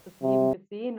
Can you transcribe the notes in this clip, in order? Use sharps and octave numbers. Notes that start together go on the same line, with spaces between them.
C3